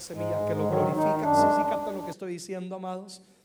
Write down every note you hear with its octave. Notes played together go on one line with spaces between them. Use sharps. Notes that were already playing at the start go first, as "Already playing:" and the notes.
G#2 G#3
G#2
G#3
D#3 F#3
D#3 D#4
F#2 D4
G#3